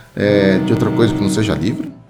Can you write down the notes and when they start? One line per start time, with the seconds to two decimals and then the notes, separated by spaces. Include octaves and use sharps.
0.23 C3 D#3 F#3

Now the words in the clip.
é, de outra coisa que não seja livro.